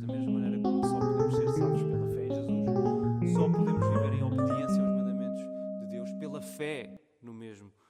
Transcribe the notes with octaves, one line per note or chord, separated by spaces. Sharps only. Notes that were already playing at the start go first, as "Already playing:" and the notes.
Already playing: A#2
C4
G#3
G#3
C4 F#4
B2 G4
B2 G#4
C3 A4
A4
C3
G#4
D#3 G4
A3
A2
A2
C#4
G#3
B2 F#4
G4
A#3 G#4
A#2
F3
A#4
E3 A4
G#4
G#3
A#4
G#2 C5
A3 C#5
C3
C4
D5
C4 D#5
G3
G3